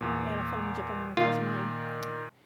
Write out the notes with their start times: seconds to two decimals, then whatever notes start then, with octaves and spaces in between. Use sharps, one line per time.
0.01 E2 A#2
1.17 A#2 D#3 F4